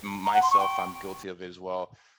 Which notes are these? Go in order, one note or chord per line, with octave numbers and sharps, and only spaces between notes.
A#5
F#5
C6
C#6
G5